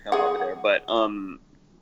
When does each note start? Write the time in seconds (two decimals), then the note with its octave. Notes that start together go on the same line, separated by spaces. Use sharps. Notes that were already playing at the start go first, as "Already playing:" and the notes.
0.12 G#4 F#5